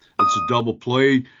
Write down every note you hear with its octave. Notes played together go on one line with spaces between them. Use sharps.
D#6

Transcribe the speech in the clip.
It's a double play.